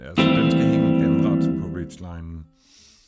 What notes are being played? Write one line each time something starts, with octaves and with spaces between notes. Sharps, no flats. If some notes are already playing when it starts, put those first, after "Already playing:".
D#2 E3 G3 A3 C4